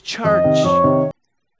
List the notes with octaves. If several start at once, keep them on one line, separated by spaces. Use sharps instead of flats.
F2 D#5
C3 D#3
F2 C#5
C3 D#3